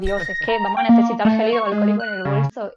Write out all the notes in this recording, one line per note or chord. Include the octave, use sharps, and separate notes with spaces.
A#6
A#5
G5
A#3
A3
C#6
G#3
F#6
C#3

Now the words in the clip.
Dios, es que vamos a necesitar gel hidroalcohólico en el bolso.